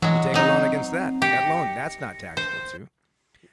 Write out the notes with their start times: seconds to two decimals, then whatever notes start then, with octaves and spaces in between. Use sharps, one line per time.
0.02 E3 F#3 G#3
0.34 F#3 C4 D#4
1.22 G4 A#6 C#7
2.37 C5